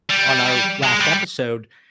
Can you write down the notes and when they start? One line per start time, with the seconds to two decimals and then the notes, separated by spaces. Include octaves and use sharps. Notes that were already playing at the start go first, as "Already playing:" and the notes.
0.10 G3
0.84 G#3
1.01 G3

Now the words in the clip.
on our last episode.